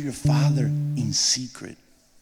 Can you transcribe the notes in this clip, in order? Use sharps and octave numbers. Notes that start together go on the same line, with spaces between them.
D3